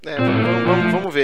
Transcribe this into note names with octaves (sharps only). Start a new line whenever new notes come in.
A#2 C4
G3
A2 A3
A#2 A#3
A#2 F3
A3